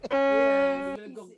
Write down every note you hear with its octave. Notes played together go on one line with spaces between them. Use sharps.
C#4